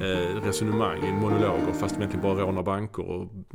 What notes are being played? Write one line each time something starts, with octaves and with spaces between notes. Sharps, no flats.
D#3 A4
D#2 A#4
D#2 A#4
D#3 A4
D#3 F4
D#4
F4
D4
D#3 D#4
G1
D#3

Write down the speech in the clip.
eh, resonemang, monologer fast de egentligen bara rånar banker och